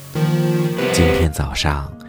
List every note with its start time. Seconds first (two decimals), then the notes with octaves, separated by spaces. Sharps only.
0.15 A#2 D#3 F3
0.78 C2 C3 B3 B4